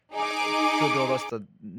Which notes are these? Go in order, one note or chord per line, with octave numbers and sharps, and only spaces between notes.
D#4 G#4 D6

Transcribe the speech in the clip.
tu je bilo dosta